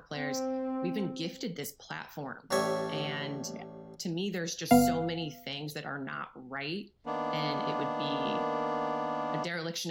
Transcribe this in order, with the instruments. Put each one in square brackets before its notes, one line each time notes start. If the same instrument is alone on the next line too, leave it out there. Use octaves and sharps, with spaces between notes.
[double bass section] C4
[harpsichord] A1 A2 G3 C#5 E5
[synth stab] G1 B3 F5
[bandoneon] D#3 A#3 B3 D4